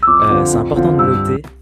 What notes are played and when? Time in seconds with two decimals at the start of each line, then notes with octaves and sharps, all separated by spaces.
0.03 E6
0.07 F2 D6
0.30 D3 F3 C4 F4
0.53 F2
0.76 D3 F3 C4 F4
0.99 G2 E6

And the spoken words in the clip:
Euh, c'est important de noter